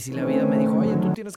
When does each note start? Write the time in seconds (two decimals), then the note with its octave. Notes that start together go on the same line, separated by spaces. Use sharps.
0.10 D#3 E3 A3 C4 C#4
0.78 G#2 D3 D#3 F#3